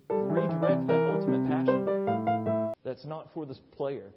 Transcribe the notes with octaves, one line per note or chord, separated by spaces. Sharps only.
G3 A4
E3
C5
E3
D5
C3
E3 A#4
G3
C3
C3
G3 C5
G3 D5
A2 F5
A2 F5
A2 E5